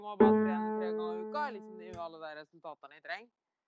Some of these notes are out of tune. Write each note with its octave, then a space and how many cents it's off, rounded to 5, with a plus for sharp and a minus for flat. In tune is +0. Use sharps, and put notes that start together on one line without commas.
A3 -35